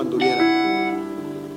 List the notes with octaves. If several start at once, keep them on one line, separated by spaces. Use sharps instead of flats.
F#5